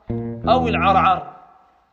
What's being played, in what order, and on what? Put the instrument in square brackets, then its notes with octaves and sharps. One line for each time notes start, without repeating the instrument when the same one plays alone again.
[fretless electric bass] A#2
E2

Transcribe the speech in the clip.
أو العرعر